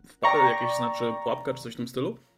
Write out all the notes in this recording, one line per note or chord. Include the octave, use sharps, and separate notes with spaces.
D5 G5 A#5 C#6